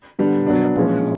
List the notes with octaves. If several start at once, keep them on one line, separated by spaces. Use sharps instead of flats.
D3 G3 B3 D4
B2 F#3 B3 D4
A#2 F3 G#3 C#4